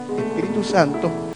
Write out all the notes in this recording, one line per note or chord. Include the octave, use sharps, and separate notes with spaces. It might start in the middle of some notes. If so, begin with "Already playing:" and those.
Already playing: D3 B3
E2 G#3
A3
E1
A3
E1
C#3 A3
D2
E4
E3